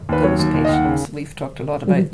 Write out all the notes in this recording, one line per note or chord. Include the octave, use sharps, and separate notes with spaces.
D#2 B4
F#3 C#5
D#2
D#2
D#5
D#2 F#5
C#3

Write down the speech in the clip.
those patients, we've talked a lot about Mhm.